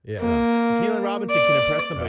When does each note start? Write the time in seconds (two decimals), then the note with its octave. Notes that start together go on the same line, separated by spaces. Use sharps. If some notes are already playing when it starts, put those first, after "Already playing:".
0.21 A#3
1.31 D5